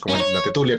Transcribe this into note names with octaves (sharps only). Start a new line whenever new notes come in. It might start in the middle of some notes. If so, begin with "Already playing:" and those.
C#4
D#4
C#5